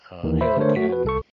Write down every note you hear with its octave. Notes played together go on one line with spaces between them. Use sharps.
D#2 D#3 E3
C5 E5 B5
D3 A3 D4 A#4 C5 C#5
A3 F#4 B6
F#4 B4
C2 A4 C#6